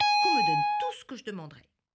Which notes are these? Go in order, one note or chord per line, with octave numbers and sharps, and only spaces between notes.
G#5